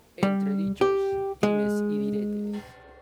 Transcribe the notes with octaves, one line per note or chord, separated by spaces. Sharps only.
G3
G4
G#3